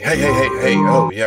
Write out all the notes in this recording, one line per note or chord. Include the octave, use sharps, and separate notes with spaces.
C2
A2 C6
G4
G3 D4 A#4
D#3 A#5 C6
E3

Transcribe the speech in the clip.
Hey, hey, hey, hey. Oh, yeah.